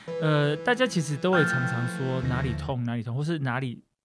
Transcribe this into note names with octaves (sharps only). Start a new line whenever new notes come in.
E3 B4
E3 F3 A3 G5 F6 G6 A6
D#2 D3 A#6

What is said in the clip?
呃，大家其实都会常常说哪里痛哪里痛，或是哪里。